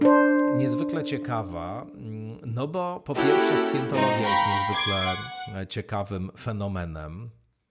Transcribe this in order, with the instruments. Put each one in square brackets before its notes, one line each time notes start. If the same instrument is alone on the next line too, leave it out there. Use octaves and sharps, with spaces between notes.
[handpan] D4 C5
[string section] A#3 C#4 E4 F#4 G4 A4
G#2 C4 D#4
F5 G5 A#5 B5 C#6
C6 D6 G#6
F#5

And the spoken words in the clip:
niezwykle ciekawa, mm, no bo po pierwsze, scjentologia jest niezwykle ciekawym fenomenem.